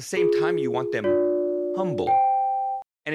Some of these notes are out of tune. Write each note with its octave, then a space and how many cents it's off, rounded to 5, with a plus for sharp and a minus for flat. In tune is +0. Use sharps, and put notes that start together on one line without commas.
F4 +0 G#4 +0
D4 +35 F4 +40 D5 -30
C5 +0 G5 +0